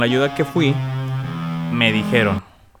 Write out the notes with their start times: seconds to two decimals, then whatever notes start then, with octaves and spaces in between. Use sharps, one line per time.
0.07 C#4 F5
0.55 C3
1.24 E2
1.87 E3 G#3